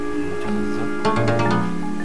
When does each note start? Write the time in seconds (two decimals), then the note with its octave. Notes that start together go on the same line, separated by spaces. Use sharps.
1.05 A3
1.16 A#2
1.28 A#2
1.39 A#3
1.51 B3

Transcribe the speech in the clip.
Muchas veces son.